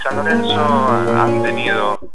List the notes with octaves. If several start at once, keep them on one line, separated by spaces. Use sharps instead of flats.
G#2
A#3
G#2
A#3
A#2
A#2
C#4
G3
G3